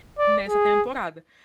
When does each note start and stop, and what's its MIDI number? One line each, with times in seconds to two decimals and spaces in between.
0.18 0.38 74
0.49 0.82 68